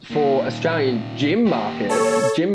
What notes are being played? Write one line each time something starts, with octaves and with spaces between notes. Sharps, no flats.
A#2 D#3
A#2 G4
A4 C#5